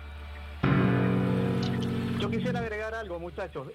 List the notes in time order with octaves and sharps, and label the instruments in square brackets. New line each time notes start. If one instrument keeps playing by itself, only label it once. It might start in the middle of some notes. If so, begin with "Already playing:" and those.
[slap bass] F#1 F#2 B2